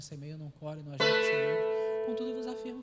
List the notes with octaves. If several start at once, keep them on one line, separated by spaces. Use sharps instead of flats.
A3 B4